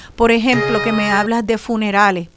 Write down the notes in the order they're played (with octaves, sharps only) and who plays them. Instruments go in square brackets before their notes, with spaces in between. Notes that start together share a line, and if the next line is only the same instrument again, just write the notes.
[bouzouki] C#3 [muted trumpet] D#5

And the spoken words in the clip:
Por ejemplo, que me hablas de funerales.